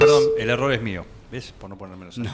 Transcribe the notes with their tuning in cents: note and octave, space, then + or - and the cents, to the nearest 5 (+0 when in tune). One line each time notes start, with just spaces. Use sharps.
A4 +20